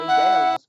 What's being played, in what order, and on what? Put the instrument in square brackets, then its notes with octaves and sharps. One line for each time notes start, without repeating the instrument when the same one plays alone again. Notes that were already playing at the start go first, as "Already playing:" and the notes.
Already playing: [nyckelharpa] E4
[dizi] F#5